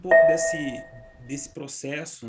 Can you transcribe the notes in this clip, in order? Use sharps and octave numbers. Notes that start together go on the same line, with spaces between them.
E5